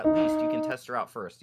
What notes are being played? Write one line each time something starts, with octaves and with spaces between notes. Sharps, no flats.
D#4